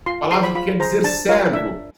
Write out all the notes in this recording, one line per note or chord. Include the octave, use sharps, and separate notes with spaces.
F4 C6
G#4 C5 C6
B5
F4 B5
G#4 C5 A#5
D4 A5
F4 A#4 C#5 F5
D4 E5